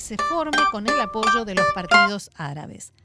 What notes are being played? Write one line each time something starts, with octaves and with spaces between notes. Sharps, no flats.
D5
G5 D6
D5
G5 D6
D5
F5 C6